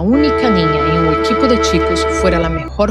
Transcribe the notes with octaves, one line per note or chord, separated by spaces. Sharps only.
E4 A4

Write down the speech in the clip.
única niña en un equipo de chicos fuera la mejor